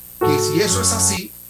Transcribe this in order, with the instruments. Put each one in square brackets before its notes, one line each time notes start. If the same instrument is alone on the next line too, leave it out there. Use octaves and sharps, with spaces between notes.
[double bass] G#2 [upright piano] F#4 A4
[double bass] F#2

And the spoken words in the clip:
que si eso es así,